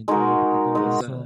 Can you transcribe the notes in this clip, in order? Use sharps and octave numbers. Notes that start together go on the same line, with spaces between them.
G#3 D#4 F#4 A#4
G#3 D#4 F#4 A#4